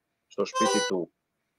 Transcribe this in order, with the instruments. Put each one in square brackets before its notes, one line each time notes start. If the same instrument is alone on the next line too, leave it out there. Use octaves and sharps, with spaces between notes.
[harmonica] C5
G4 B4